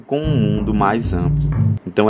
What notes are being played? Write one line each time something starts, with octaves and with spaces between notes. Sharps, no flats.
C#2 G2 B2 D#3
D1 A1 G3 D4
C#3 A#3
A1 F2 B3
A1 D3
G#2 B2 D#3 A3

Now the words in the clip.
com um mundo mais amplo. Então